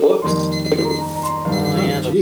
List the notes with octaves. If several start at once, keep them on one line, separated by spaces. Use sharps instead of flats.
F2 D#3 G3 A#3 C6
A#5
A#5
A#5
C6
A#5
G2 D#3 G3 F5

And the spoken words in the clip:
books. too. Oh, Oh, yeah, the